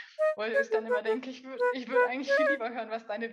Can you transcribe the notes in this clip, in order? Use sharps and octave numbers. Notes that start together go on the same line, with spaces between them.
D#5
C#5
A4
B4
A4
B4
B4
C#5
D#5
C#5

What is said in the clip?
Weil ich dann immer denke, ich würde ich würd eigentlich viel lieber hören, was deine